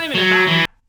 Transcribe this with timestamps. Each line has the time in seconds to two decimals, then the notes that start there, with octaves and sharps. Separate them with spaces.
0.15 F#3
0.48 E3